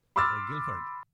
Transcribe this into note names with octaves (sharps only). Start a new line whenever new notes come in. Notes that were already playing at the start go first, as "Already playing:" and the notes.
B5 C6 D6 E6 F6 A6